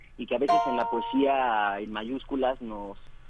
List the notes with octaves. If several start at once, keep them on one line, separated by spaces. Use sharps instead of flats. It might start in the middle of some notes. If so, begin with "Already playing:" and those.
A#4 F5 A#5 C6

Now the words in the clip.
y que a veces en la poesía en mayúsculas nos,